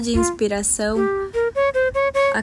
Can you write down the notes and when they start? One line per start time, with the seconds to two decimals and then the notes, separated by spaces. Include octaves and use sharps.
0.15 F4
0.95 G4
1.34 A#4
1.55 C#5
1.74 C5
1.95 C#5
2.14 C#5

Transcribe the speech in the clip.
de inspiração a